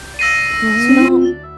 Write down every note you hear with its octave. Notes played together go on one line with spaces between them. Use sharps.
E6 A#6 C7 D#7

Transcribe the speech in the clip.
うんそんなに